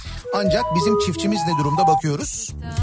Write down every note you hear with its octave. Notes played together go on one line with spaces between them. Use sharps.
B4
D#5
B5
G#4
E4
G#5
B5
G5